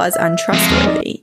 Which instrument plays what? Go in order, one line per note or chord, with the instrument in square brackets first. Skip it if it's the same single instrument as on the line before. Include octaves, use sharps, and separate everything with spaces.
[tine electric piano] E5
[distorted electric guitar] F2 G#3
[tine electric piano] D#2 F6
D#4 D5 D#5